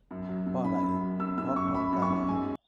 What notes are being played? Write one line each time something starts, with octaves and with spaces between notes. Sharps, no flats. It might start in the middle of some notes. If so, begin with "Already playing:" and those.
F#2
F#3
F#2
C#4 B5
F#2
F#3
F#2 E6
C#4 E6
F#2 C#6
F#3 B5
F#2
C#6
C#4
G#2 G#5